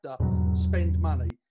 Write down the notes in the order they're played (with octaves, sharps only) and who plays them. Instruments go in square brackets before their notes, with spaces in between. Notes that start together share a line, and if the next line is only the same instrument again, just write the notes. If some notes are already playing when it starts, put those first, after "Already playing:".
[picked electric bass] E2 G#2 B2 F#3